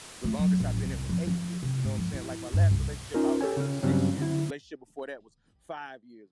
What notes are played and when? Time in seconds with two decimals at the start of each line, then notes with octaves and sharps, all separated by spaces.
0.24 A3
0.39 F#3
0.60 A1
0.86 C2
1.09 F3
1.27 F3
1.63 C3
1.84 G#2
1.98 F3
2.13 E4
2.53 G2
2.71 C2
3.14 C#4 D#4 F4 A#4
3.41 G4 A4 C#5 G#5
3.56 C#3 C#4
3.82 G2 C#3 F#3 G3 C4 D4
4.18 D3 E4